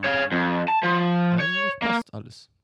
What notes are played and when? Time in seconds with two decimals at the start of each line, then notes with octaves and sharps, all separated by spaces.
0.04 C#5 F5
0.32 F2
0.68 A5
0.83 F3
1.40 C#5
1.82 A#3